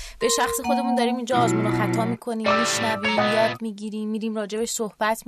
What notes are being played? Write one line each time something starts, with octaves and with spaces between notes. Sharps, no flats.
A#4 C6
A#3 F#5
B2 F#3 E4 F4
A2 G3 D5 D6 E6
C#5 A#5 C#7
A#2 B3 D#5 F#5 D#6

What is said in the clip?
به شخص خودمون داریم اینجا آزمون و خطا می‌کنیم میشنویم یاد می‌گیریم میریم راجبش صحبت